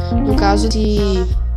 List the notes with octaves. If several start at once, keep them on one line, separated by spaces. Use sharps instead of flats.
A#3
C#4
C4
D#4